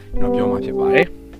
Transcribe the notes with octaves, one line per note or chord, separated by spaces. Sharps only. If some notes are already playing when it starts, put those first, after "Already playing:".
C3 G3 B3
G4